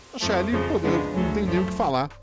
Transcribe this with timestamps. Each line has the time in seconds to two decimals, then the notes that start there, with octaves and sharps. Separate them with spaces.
0.20 F2 F3 A3
0.52 F2 C#3 F3
0.83 C#3 F3 G#3 B3 D4
1.13 D2 D3 F#3 C#4
1.44 F#2 F3 A3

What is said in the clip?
A Shelly, pô, eu não tenho nem o que falar.